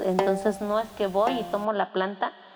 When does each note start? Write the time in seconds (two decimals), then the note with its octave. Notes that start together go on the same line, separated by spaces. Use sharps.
0.19 G3
1.27 F3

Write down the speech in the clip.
Entonces no es que voy y tomo la planta